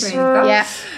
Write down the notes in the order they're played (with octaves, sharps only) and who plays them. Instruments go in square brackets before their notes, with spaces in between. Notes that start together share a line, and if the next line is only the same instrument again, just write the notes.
[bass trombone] C4